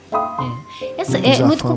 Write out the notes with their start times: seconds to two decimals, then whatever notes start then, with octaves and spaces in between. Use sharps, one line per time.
0.12 E5 F5 G5 B5 C6 D#6
0.38 C6
0.81 C5
1.08 C3 F#3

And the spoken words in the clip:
É, Essa, é muito fama.